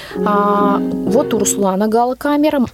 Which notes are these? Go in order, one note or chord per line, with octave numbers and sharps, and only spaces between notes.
F#3 C#4 G#4
F#3 C4 D#4 G#4
C3 F3 C4 F#4 A#4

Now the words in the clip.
А, вот у Руслана Гала камера.